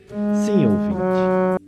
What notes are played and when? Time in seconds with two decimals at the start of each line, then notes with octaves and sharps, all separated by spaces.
0.12 G#3
0.95 F#3